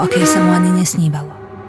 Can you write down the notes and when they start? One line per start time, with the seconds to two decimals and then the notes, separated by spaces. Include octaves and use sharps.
0.02 F#4
0.11 B4
0.20 D#4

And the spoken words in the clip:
akej sa mu ani nesnívalo.